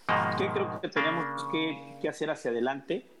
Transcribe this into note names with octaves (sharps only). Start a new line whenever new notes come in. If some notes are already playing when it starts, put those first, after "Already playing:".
G#2 B2 D#3 F3 G#3 A#3
C#3 A#3 D4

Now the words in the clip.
¿Qué creo que tenemos que, hacer hacia adelante?